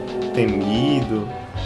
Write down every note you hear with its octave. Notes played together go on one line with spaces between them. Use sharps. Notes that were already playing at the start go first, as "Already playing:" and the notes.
Already playing: B2 G#3
F#4
C#3 G#3
F4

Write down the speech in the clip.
temido,